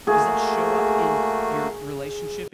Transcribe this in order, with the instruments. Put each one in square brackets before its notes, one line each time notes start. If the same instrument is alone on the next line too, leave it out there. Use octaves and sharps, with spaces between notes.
[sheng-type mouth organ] A3 A#3 F#4 [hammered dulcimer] G#4